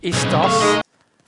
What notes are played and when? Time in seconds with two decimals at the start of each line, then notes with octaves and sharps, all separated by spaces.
0.13 B1 C#3 G#3 C#4
0.44 A3 E5 F5 C#6
0.62 G#3 D#4 D#5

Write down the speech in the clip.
ist das,